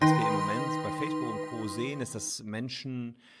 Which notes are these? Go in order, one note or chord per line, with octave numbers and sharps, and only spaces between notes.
D#3 D#4 B4 G5 C6 A#6